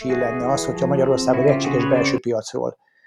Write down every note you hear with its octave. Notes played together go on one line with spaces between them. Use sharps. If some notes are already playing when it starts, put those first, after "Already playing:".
Already playing: A3
E3 F#4 G#4
E3
F3
C4
C#3 E4 F#4
F4 G4
C#3 F#4 G#4
B4 C#5
C4 C5 D5